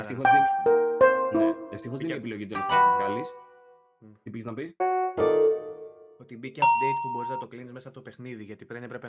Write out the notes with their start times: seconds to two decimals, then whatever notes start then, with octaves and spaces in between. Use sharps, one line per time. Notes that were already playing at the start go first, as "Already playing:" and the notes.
0.25 G5
0.66 A#4
1.01 C5
1.35 E4
2.55 G4
2.69 F#4 B4 F#5 B5
4.80 F#4
5.17 D#3 F4 A4 D5
6.62 A#5